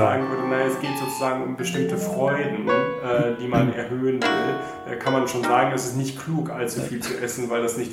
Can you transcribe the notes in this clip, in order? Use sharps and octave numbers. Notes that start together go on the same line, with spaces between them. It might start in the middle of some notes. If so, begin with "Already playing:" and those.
D#3 F#3 C4 F#4 G4 A5
G4 G#5 A5
F3
A4
G3
D#5
E5
G6
G#3
B4 C#5
A#3 D4 E4 F#4
B4
G3 D#4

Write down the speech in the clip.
sagen würde, naja, es geht sozusagen um bestimmte Freuden, äh, die man erhöhen will, äh, kann man schon sagen, es ist nicht klug, allzu viel zu essen, weil das nicht